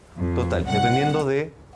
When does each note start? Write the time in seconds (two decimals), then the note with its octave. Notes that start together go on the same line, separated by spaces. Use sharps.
0.17 F2
0.66 C2 F#5